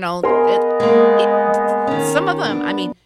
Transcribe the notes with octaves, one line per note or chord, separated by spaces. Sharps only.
B3 G#4 A#4 D#5 G#5 C6
G#3 A#3
D#3 C#4
B3 D4